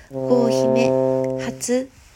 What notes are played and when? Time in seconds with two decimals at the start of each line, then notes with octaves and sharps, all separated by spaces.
0.13 C3